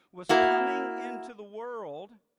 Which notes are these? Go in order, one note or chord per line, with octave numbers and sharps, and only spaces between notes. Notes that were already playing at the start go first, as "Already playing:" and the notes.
A#3 E4 F#4 A#4